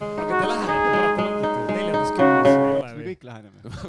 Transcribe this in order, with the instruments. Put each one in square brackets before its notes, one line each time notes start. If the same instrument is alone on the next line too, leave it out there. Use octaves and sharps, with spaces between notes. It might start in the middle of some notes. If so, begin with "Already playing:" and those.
Already playing: [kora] G#3
D#4
[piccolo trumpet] F#4
[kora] D#4
[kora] D#4 [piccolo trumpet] G#4
[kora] G#3
G#3
D#4
G#3
D#4
[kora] C#3 [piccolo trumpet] F#4
[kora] C#3